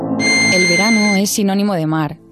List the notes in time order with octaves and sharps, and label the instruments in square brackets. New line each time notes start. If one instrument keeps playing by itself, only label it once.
[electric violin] C7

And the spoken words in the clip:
El verano es sinónimo de mar.